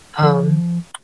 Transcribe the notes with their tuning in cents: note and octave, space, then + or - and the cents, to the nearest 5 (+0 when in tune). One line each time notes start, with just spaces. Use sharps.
F3 -20